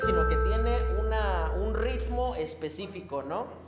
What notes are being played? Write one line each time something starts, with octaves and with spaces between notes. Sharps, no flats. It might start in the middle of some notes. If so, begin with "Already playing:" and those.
B1 A4 E6 G6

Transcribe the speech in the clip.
sino que tiene una, un ritmo específico, ¿no?